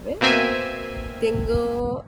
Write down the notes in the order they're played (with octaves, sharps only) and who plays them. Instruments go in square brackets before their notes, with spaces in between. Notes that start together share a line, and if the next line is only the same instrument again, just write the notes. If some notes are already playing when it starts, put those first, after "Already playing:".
[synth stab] B2 A#3 C4 E5 G#5